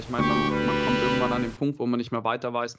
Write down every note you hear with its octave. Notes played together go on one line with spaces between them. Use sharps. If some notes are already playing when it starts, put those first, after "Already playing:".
D2 G4 C#6
G3 B4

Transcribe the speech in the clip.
ich meine, man, man kommt irgendwann an den Punkt, wo man nicht mehr weiter weiß,